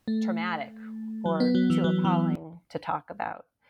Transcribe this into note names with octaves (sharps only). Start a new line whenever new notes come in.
A3
F#3
B3
F#3
E3
F#3
E3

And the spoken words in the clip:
traumatic or too appalling to talk about.